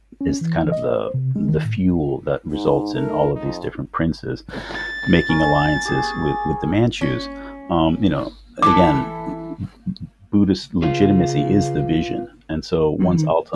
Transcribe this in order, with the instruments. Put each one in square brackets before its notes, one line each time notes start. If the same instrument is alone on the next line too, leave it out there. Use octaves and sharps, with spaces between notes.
[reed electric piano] C#4
E3
D#5
C5
C3
G#3
D#3
A2
[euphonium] G#2 [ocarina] D#4
[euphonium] A3 [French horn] A#4
[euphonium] F2 [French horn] D#4
[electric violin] A6
[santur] C#4 A#4
G4 G#4
[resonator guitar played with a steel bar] C#4
[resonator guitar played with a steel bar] E3 E4 A4 [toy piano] D6
[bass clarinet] C#3 [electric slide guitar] F4 B4 F5